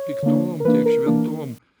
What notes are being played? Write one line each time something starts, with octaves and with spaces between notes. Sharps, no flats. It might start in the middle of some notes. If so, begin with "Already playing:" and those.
Already playing: C#5
D3 A#3 D4
A#4
E3 A#3 D4 B4
A#4
E3 A#3 D4